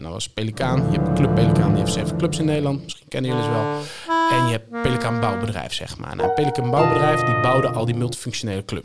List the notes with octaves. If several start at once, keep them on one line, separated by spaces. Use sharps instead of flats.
C#2 F#2 A2 D3 E3 F3
D3
E4
A#3
A#4 F#5
F2 B2 D3 F4 D#5 F5 A5